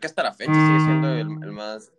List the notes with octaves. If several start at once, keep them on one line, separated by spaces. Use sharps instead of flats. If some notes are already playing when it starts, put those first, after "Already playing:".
D#3